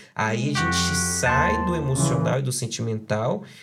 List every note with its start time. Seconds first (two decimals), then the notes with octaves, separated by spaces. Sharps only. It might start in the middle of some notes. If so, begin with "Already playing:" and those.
0.25 G#3
0.55 F2 F#4 G4
1.26 D#2 C5 A5
1.93 C#3 E3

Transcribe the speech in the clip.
Aí a gente sai do emocional e do sentimental